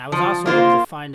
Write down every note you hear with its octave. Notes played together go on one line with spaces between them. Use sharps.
F3
A#3 F4 C5